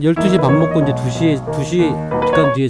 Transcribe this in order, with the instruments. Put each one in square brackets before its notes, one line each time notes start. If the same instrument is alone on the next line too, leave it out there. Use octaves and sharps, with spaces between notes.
[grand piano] E2 D#3 A#3 E4
E4
B4
E2 D#3 A#3 C#5
C#5
D#5
B1 B2 G#3 C#5
B1 B2 G#3
D#2 D#3 A#3
D#2 D#3 A#3
D#2 D#3 F#3 B4
B4
C#5
C#5